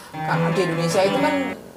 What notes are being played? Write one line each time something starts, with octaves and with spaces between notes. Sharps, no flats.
D#3
F3
E2 E3
F2 F3
E2 E3
A2 A3
G2 G3
F#2 F#3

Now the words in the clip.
ka- di Indonesia itu kan